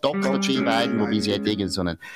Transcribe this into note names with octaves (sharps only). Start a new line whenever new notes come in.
G3
G#3 C#4